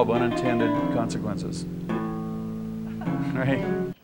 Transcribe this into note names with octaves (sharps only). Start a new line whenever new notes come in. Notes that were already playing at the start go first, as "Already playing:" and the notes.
Already playing: E2 B2
F4 G4
D#4 F4
D#4 F4
D4 E4
F2 C3 D#3
A2 E3
F2 C#3 E3
G3
F#3 G#3